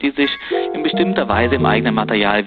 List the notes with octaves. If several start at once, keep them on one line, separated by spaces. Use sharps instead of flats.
C#6 G#6 C7 C#7
F4 G4 A4 B4 F5 F#5
G3 A#4 E5 F5
F2 F4 D#5 G#5 C6 D6
D#3 B3 F#4 A4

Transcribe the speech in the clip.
die sich in bestimmter Weise im eigenen Material